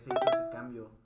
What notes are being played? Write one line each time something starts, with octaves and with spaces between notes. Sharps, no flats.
F#4
E5
G4
E5
E4